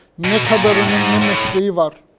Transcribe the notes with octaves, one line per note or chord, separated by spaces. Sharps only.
B2
A#2
A2
G#2
A2